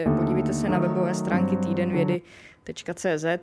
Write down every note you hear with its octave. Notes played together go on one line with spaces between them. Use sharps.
D#2 D3 A3 D#4 A4
D#3 F#3 A3 D#4
G2 F#3 C4
D3 F#3